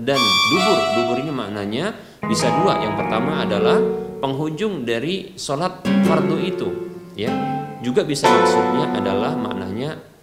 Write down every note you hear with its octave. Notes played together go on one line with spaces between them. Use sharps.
C#6 D6
E5 F#5
E3 G#3 A#4 B4
D#3 G3 D#4 E4 G#5
C2 C5
F#3 A#3
A4 C5 G#5
C#3 G3 C4 C#4 C#5
F3 F#4 A4 C#5
D3 A3 C4
F3 F#3 B3 A4 B4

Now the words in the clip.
Dan dubur dubur ini maknanya bisa dua. Yang pertama adalah penghujung dari sholat fardu itu ya. Juga bisa maksudnya adalah maknanya